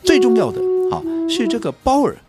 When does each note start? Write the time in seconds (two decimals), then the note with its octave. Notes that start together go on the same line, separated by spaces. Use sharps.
0.04 F#4
0.53 F#4
1.02 E4
1.36 F#4
1.44 E4